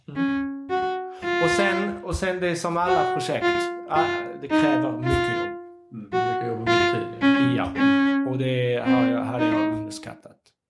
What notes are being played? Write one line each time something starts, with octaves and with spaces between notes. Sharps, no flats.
C#4
F#4
F4
F#4
F4
F4
D#4
F4
F#4
F4
C#4
C#4
C4
D#4